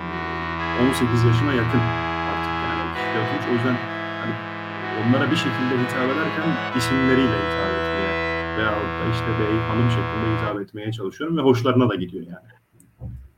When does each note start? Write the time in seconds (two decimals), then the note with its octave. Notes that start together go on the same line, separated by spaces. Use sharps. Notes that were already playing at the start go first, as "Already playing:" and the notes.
Already playing: E2 E3
0.11 F#4
0.58 E4 G#4
1.05 E4
1.37 F#4
1.68 E4 G#4
2.94 G#2 E3 F#4 B4
3.41 F#4
3.88 E4
4.83 F#4
5.29 E4 G#4
5.77 F#4 B4
6.08 G#4 C#5
6.40 C#5 F#5
6.71 E2 E3 B4 E5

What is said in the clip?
18 yaşına yakın artık yani kişiliğe oturmuş. O yüzden hani onlara bir şekilde hitap ederken isimleriyle hitap etmeye veyahut da işte bey, hanım şeklinde hitap etmeye çalışıyorum ve hoşlarına da gidiyor yani.